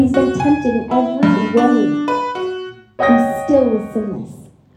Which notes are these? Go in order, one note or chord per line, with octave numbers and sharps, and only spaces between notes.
F#4
G#5
E4
G2
D4
B4
F#4
C#5 D#5 F#5 G5 D#6 A#6